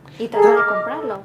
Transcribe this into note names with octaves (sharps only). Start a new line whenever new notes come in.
G#4 A4 A5 A#5
D#5 D6 F6
A4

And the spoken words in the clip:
y tratar Ta- de comprarlo.